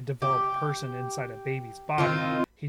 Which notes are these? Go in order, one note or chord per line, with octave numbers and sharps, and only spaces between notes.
G4
D#3 C4 F4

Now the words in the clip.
developed person inside a baby's body he